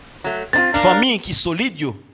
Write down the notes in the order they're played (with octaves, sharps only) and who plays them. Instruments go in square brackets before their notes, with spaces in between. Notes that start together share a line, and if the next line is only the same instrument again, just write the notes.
[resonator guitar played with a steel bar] F#3 A3
[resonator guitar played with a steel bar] C4 D4 F4 [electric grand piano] A6
[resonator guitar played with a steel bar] D4 [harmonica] A#4 F5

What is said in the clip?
Famille qui solide,